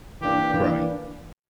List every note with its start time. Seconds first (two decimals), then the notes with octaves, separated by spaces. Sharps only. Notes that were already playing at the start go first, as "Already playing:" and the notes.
0.21 E3 A#3 D4 G4
0.54 E3 A#3 D4